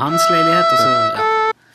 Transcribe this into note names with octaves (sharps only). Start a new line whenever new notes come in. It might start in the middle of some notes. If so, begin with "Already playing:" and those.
E5
A4